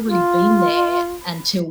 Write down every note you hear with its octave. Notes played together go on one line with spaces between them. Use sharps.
F4